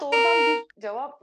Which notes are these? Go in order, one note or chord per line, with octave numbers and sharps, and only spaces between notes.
A#4